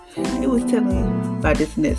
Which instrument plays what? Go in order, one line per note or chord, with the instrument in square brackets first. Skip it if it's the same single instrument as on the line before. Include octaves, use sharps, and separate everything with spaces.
[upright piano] E3 G3 B3 [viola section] C4
[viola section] B3
[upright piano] A#2 F#3 A3 [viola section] B3